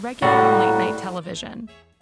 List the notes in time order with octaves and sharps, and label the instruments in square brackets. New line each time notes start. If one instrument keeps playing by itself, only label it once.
[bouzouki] A2 G3 A#3 F#4